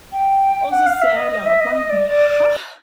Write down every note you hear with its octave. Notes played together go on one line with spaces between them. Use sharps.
G5
F#5
F5
E5
D#5
D#5
E5
D#5
D#5
D5
D5
D5